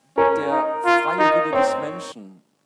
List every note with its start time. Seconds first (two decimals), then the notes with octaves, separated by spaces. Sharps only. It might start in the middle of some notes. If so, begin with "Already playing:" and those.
0.18 C#4 A#4
0.52 D#4
0.86 F4
1.19 D#4
1.53 C4 C#5